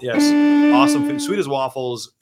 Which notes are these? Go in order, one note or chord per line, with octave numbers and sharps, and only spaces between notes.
D4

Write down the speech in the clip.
Yes. Awesome food. Sweet as waffles.